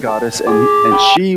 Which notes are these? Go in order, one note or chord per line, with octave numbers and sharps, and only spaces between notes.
A5
G#4 D6
G5 B5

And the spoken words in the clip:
goddess, and, and she